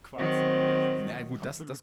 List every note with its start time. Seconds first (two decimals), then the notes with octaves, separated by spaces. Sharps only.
0.17 D#3 F#3 C4